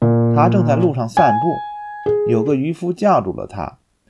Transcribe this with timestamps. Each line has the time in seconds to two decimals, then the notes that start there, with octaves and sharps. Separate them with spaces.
0.02 A#2
1.17 G#5
2.06 G#4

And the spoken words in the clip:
他正在路上散步，有个渔夫叫住了他，